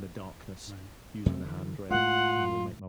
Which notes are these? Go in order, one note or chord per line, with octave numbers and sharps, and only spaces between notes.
F2 C3 A3
D3 E3
A2 G#3 F4 F#5